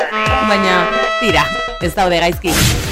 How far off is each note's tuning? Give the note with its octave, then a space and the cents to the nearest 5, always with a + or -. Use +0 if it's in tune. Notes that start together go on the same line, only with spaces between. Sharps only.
A3 -35
E5 -15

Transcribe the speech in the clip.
Baina, tira, ez daude gaizki.